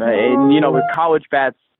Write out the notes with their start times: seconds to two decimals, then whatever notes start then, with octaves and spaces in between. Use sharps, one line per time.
0.04 A3
0.16 G#4
0.28 C#4
0.43 G#4
0.59 D#3
0.74 F5